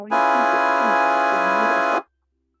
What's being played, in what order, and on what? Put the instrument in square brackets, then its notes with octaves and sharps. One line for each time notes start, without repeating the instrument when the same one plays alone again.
[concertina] C#4 E4 F4 G#4 B4 G#5